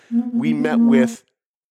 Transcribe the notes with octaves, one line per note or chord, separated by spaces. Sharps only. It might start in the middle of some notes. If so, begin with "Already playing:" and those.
A#3
B3
A#3
A#3
B3
A#3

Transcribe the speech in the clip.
We met with.